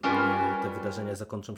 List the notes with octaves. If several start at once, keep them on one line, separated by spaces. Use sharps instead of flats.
G3 C#4 F4 A#4 B4